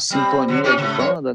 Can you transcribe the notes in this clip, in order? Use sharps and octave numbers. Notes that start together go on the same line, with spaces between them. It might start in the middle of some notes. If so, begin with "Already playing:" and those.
G3 C4
D3 F#3
C#4 D#4 G4
C#3 A3
F#2 C#5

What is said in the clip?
sintonia de banda